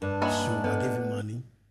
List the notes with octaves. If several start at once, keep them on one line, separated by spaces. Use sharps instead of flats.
G2 D4
A#3 D#4 E4 C#5 G#5 F#7
B3 A4 B4